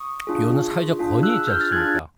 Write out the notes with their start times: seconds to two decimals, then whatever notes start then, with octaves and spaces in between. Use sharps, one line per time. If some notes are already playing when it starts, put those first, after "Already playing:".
Already playing: C#6 D#6
0.27 D4 F4 G#4
0.99 D4 F4 G#4
1.23 E6 F#6
1.47 F6 G6
1.61 A6
1.71 D4 F4 G#4 F#6 G#6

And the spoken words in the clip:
요는 사회적 권위 있지 않습니까?